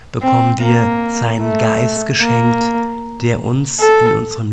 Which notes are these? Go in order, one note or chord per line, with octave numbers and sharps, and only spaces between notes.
C4
A#3
A3
A#3
A4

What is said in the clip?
bekommen wir seinen Geist geschenkt, der uns in unserem